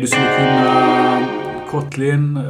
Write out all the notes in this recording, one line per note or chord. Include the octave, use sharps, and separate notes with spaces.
C4 D#4 F#4 G#4 C5 D5 F#5 G5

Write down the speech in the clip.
du skulle kunna Kotlin,